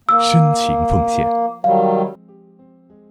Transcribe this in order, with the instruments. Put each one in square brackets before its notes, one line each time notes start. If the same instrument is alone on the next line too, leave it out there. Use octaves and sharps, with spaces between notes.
[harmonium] A#3 [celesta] E6
[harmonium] D#3 F#3 G3 [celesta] F5